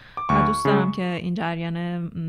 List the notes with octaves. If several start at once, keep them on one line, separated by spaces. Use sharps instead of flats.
D6
D2 C#6
C#3 G#3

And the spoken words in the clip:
و دوست دارم که این جریان